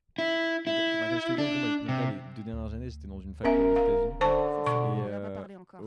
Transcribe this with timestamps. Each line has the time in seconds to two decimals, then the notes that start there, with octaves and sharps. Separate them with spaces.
0.18 E4
0.67 E4
1.38 D4
1.89 C3
2.53 D2
3.44 D1 B3 C#4 A#4 E5
3.76 F5
4.21 D3 C5 A5 C#6
4.66 B2 C#6